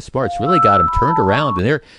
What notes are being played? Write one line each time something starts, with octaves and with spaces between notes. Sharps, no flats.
F5
E6
B5
A5
C#6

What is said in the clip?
Smarts really got them turned around. And they're